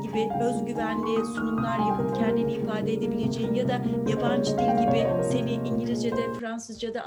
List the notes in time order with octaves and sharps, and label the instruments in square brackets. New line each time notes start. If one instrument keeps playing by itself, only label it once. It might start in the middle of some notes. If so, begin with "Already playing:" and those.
Already playing: [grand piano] C#3 A#5
G3 G#5
F5
C#3 G5
A#3
D#3 G#5
C6
A#3
C#6
A#3 D#6
D#3 F6
C3 D#6
C6
G3 G#5
G5
C3 A#4
C5
A#3
A#4
C#3
G3
C#3
A#3
C3 A#4
G3 A#4
C3
A#3
A#4
C#3 C5
D#5
G3 C#5
C#3 D#5
F5
A#3 G5
F5
C3 C#5
D#5
C#5
F3 C5
A#4
C3
A#3
A#2
G#3
G#3 C5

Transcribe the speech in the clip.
gibi özgüvenli sunumlar yapıp kendini ifade edebileceğin ya da yabancı dil gibi seni İngilizce'de, Fransızca'da,